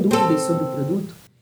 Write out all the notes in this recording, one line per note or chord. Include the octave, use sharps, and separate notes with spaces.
C4 A4